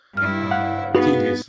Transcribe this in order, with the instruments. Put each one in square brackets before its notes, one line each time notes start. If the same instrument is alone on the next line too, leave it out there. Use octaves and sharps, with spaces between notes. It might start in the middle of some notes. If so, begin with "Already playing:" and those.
[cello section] G2 E4 [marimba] F6
[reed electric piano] F5 F#5
[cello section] B3 [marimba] D#4 [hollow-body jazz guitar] F#4 G#4 B4